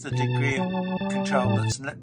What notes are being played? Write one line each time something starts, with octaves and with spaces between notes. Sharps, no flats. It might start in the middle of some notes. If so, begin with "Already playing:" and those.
B2 A5
F#3
G3
A2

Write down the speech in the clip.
the degree of control that's